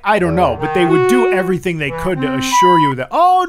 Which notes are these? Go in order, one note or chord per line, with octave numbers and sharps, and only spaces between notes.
E2
D#3
F#4
E3
C4
B5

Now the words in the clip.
I don't know, but they would do everything they could to assure you that oh